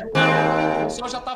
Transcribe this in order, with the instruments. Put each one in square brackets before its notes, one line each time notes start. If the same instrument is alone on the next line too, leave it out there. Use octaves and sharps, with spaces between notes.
[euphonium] D#2 [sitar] D#3 G#3 C4